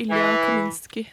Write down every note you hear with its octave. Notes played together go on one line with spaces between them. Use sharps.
E3